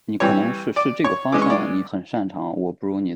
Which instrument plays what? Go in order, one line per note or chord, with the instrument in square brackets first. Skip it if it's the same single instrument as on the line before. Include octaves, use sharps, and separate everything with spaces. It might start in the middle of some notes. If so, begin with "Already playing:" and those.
[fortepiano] E3 G3 C4 C#5 C#6
D5 D6
C#5 C#6
E3 G#3 C#4 D6
C#6
D5 D6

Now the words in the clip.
你可能是是这个方向你很擅长，我不如你。